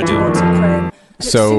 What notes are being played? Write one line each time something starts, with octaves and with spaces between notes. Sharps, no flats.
E3
G2
F3
D#3
F2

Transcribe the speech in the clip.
uh, do? Towards Ukraine.